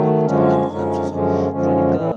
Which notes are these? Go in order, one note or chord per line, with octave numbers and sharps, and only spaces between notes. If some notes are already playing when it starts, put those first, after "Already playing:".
Already playing: D#3 F#3 A3
F#2 D3 F3 G#3 C#4
F#2 D3 F3 G#3 C#4
F#2 D3 F3 G#3 C#4
F#2 D3 F3 G#3 C#4
A2 E3